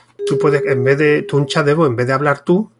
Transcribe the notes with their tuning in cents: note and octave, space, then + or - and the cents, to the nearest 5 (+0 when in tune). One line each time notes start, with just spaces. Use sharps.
G#4 -40
G#4 -35